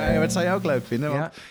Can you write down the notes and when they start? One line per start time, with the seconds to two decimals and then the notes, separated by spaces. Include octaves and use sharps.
0.06 A#2 F#3 A3 C5 D5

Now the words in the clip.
Maar dat zou je ook leuk vinden, want Ja.